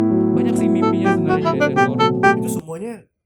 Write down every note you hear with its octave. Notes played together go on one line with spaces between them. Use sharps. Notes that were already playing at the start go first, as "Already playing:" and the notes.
Already playing: A2 B3 E4
F#3
B3
E4
A2 A4
F#3 G4
A3 F#4
E4
C4
D4
B2 G4
F#3 A4
A3 G4